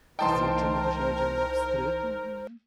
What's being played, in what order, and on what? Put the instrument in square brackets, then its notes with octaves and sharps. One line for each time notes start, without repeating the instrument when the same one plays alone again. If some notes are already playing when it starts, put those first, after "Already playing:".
[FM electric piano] C2 E3 D#4 [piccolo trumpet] A#4 [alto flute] C5 [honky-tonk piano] G5 A5 C6